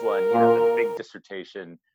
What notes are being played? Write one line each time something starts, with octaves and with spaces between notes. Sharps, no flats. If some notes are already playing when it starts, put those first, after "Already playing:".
Already playing: A#4
A#2